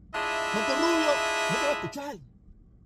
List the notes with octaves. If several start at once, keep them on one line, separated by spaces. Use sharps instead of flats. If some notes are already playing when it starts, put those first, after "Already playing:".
D4 E4 F4 G#4 D#5 E5